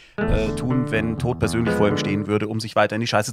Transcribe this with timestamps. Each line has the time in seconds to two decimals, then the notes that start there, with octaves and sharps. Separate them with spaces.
0.18 G#3
0.21 E2 A3
0.46 D3
0.70 D3
0.94 E2
1.18 E2
1.43 E2
1.67 F3 G#3 B3
1.90 D3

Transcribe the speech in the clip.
äh, tun, wenn Tod persönlich vor ihm stehen würde, um sich weiter in die Scheiße